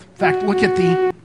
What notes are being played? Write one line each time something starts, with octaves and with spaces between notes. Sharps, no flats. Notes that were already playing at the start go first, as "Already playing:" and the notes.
F#4
F#4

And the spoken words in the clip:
In fact, look at the